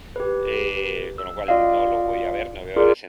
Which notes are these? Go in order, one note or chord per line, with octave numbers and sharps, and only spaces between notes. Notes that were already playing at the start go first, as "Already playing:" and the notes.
G4 B4
E6
F4 D5 D#5 F5
F4 G#4 A#4 D5